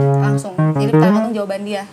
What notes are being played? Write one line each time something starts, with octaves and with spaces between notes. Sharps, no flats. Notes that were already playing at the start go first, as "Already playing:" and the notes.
Already playing: C#3
D#3
C#3
D#3
F#3
G#3
A3